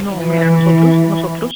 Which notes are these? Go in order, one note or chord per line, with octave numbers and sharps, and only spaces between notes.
E3